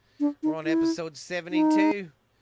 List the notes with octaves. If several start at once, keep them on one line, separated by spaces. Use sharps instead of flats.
D4
D#4
E4
D#4